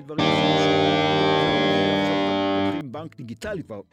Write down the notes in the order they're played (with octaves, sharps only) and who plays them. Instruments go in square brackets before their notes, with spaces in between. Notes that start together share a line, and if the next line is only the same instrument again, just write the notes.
[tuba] D#2 [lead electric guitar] D4 G4